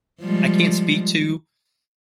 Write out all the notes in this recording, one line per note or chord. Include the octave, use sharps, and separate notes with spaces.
F3 G3 G#3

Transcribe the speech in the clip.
I can't speak to